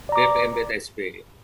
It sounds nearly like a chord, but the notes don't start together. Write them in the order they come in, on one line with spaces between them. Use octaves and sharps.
D5 A#5 D6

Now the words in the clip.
DPMP TSP.